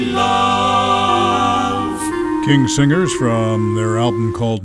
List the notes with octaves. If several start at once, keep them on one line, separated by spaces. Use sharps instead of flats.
A#4
C5
F4
C#4
C#4
D#4
D#4
F4
D#4
F#4
F4
D#4
F4